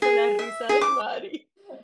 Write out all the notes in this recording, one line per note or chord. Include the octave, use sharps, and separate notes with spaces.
G#4
E5
G#4
D6